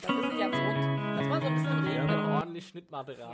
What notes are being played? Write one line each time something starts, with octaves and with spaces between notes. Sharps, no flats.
B3 C#4
C#4
B3 D#4
C#3 E4
C#3
G#3
C#3
D#3
C#4
D#3
G#3